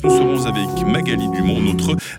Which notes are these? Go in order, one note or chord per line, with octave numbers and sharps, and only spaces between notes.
C#2 F#4
C#3
F3
C#2
F1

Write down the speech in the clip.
Nous serons avec Magali Dumont, notre